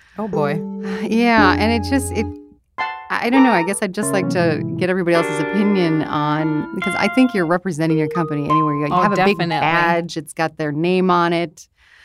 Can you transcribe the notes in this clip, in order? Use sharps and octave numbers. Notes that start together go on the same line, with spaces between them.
G3 A4
F2 D4 G#4 G#5
F#5 A5 C6
A4 B4 A#5 D6
C#3 C#4 A#4 E5 C6 A6
C3 E3 F#3 A#3 B3 C#4
A2 C3 E3 F#3 G#3 E4
D4 F#4 G4 A#4
E4 F6
F5 C6
A#4
D#6
C6
C6
G#5